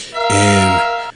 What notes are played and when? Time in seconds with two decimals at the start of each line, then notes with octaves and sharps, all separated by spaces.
0.15 A#4 E5 F5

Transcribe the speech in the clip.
and